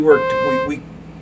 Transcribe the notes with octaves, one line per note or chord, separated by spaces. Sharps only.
C5